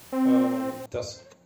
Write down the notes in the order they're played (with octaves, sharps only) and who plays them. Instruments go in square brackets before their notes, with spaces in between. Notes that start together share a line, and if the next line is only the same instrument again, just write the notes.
[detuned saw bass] C4